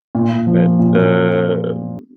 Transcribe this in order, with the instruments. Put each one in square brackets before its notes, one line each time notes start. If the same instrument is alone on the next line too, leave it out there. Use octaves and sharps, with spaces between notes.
[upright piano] A#2
A#2
F3
A#3
A#2
A#2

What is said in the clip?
et äh,